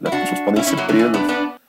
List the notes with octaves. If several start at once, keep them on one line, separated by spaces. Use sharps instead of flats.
E4
D4 F#4
C#4 E4
C#4 E4
F#3 A#3
D3 F#3
E3
B3 D4
B3 D4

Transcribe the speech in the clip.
né? As pessoas podem ser presas.